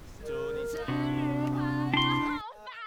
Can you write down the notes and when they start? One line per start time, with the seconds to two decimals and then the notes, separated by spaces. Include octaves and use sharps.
0.22 A#4
0.88 C3 D4 F#4
1.94 D4 E4 C6